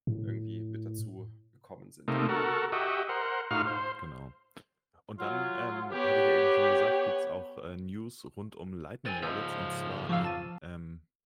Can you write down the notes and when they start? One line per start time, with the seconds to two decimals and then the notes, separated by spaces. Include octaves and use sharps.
0.07 A2
2.08 C3 A3 A#3 D#4
2.29 F#4 A4 A#4
2.72 F#4 G4 D#5 E5
3.09 A#4 C5 F#5
3.51 A2 D#4 F4 F#4 F5 F6
3.67 C5
5.19 F#3 F4
5.92 B3 G4 C#5
9.05 D#3 C4 G#5 G#6 A6 D#7
9.22 C#2 G#2 F3 E6 G6
10.09 F3 F5 C#6 D6 E6
10.24 A5 A6 D#7